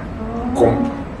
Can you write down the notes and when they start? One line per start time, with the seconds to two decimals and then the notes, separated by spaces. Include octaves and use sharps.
0.18 A3
0.31 A#3
0.44 B3
0.56 C#4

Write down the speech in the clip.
com,